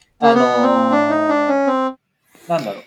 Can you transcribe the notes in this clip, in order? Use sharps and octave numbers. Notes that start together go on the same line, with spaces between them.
A#3
B3
C4
D4
D#4
D4
C#4
C4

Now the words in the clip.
あのーなんだろう。